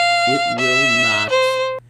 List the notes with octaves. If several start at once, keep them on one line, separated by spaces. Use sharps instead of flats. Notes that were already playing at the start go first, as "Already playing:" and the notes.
Already playing: F5
E5
C5